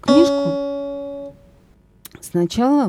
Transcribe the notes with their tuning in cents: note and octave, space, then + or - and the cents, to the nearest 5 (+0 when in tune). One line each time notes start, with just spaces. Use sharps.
C#4 +25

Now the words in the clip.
книжку, сначала